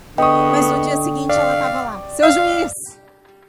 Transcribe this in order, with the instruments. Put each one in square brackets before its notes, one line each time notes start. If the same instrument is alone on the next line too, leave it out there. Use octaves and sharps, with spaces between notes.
[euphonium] D3 [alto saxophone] B3 [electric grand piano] D#5 D#6 [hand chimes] G5 C#6
[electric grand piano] D5 [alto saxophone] F5
[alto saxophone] F5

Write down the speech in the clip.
Mas no dia seguinte ela estava lá, seu juiz,